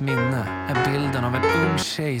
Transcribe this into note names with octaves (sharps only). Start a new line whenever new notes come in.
A#4
F#2 C5
F#2
F#1 F#4
F#2
F#2
A4
A#4
F#3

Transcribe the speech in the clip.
minne är bilden av en ung tjej